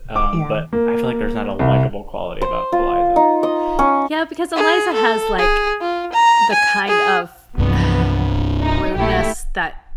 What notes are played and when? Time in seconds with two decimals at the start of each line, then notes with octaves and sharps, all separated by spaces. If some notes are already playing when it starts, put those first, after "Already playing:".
0.16 D6
0.73 A#3
1.59 C2
2.42 C5
2.72 F4
3.16 D#4
3.43 D#5
3.79 C#4
4.56 G#4
4.94 A4
5.38 G#4
5.81 F4
6.13 A#5
6.53 G#5
6.88 G#4
7.58 C2 G2 E3 F3 B3 D4
8.63 D#4
8.96 A#1 A3 E4 G4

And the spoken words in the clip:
Um, Yeah. But I feel like there's not a likable quality about Eliza. Yeah, because Eliza has like the kind of uh, rudeness that